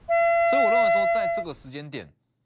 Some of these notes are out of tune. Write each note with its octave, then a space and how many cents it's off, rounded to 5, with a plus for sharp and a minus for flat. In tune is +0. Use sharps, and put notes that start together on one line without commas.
E5 +45